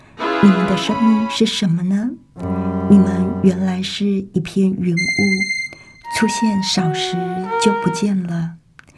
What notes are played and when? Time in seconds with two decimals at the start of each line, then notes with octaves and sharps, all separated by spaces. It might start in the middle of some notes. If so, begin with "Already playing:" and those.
0.19 C#4 E4 F4 G#4 B4 E5
0.82 C#4 B5
2.38 F#2 G3
4.97 C7
6.06 A#5
6.76 F#4
7.46 A#4